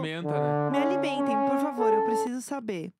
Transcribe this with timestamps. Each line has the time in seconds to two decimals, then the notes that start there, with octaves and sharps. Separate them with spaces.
0.23 D3
0.71 C#4
1.18 C#4
1.79 A4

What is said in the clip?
Alimenta, né? Me alimentem, por favor, eu preciso saber.